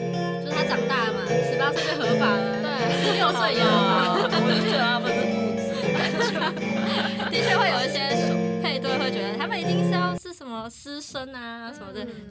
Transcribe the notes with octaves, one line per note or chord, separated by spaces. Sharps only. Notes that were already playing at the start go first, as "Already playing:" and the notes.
Already playing: C#3 F3 A#3
F4
E2 E3 G3 D4 C#5
A#4
G4
A4
C#3 E3 A#3 C#5
D5
A5
C#3 E3 A3 D4 A5
A#5
D3 F3 A#3 C#4
A#5
C#6
F2 E3 A3 C#4 A5
G5
F5
D3 F3 A3 D4 E5
E5
D5
A2 G3 A#3 C#4 D5
E5
C#5
E2 D3 G3
A2 G3 C#4
C#3 G3 C#4 A#4
C#5
A#4
D5
A2 F3 A#3 C#5
A#2 G3 D4
F2 C#3 F3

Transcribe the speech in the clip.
就是他长大了嘛，十八岁就合法了，对，啊十六岁也合法，我就觉得他们是父子的感觉。的确会有一些配对会觉得他们一定是要是什么师生啊什么的，嗯。